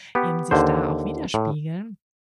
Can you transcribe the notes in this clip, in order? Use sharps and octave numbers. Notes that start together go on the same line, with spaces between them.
B3 G4
D#2 D3 C5
A2